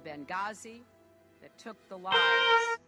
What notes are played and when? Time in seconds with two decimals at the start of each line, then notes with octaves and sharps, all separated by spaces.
2.12 A#4 C5